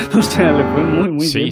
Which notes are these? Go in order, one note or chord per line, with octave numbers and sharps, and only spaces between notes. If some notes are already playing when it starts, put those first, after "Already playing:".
Already playing: C#3
F2
E3 G3 B3 D4
A2
C#3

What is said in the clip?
o sea, le fue muy, muy bien.